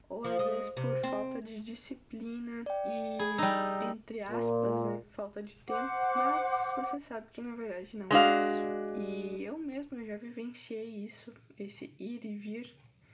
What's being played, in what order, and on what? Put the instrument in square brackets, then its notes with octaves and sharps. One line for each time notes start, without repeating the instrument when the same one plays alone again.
[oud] F3
G#3
C3
C4
[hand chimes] D5 G5
[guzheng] G#4 [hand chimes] B5
[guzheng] G3 D#4 [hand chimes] E6 A#6
[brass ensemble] A#2
[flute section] C5 F#5 D6
[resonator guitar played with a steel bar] G#3 D4 F#4 F5